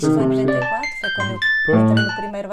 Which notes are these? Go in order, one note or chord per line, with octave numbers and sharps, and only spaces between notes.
D#3
C3
D5
A5
C7
G6
C6
A6
A2
F#6
A5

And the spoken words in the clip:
coisa foi em 94, foi quando uhum. eu pois. entrei no primeiro